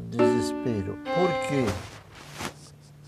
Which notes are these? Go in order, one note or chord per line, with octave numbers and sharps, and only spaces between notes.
A#3 D4 F#4 D5 A5
C4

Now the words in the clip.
desespero? Por quê?